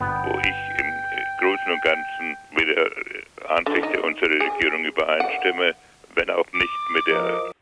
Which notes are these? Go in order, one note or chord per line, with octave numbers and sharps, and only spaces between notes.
G1 B3 G5
D3
D#4
G#4
F#5
D6
F3 A#4 D#5